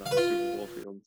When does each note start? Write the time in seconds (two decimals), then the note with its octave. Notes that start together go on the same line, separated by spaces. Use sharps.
0.06 F5
0.11 B4
0.17 F4